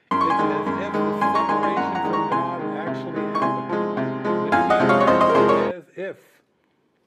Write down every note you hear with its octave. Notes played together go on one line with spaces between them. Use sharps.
F#2 C6
C#6
G#5 C6
D#3 G#3
F#2
D#3 G#3
F#2 G#5 C6
A#5 C#6
D#3 G#3 G#5 C6
G#5 C6
F#2 F#5 A#5
F#5 A#5
D#3 G#3
A#5 C#6
C3 G#5 C6
D#3 G#3
C3
D#3 G#3
C#6
C3 G#5 C6
F3 G#3
C3
F3 G#3
F2 F5 G#5
D#5 F#5
C3 F3 G#3
C#5 F5
C#5
F2 C5 D#5
C5 D#5
A#4
C3 F3 G#3 G#4 C5
A#4 C#5